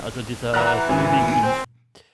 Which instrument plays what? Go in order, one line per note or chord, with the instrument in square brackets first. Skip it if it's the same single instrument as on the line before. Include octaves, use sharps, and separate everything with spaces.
[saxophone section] E3 [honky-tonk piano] F#5 A#5 F#6
[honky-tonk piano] G#1 [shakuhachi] G#5
[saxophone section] C4